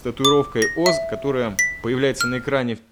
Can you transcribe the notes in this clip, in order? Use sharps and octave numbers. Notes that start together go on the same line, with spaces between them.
D6
A#6
E5
B6
F6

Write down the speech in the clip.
татуировкой Оз, которая появляется на экране